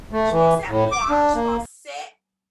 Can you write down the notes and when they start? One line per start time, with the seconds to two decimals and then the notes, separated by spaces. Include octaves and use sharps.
0.12 A3
0.31 E3
0.69 A2
0.92 D6
1.10 D4
1.35 A#3